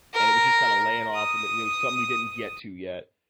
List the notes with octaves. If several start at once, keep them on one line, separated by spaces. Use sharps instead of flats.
A#4
D#6